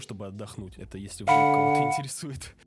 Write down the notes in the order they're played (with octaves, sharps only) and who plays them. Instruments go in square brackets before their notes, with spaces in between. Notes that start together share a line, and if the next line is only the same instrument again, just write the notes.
[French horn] D3 [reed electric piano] F5 B5 [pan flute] F#5